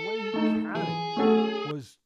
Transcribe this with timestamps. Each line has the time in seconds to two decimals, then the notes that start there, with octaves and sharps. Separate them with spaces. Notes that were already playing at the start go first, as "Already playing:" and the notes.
Already playing: A4
0.33 A3 D#4
0.75 E3 G#4
1.17 A3 C#4 F#4 A4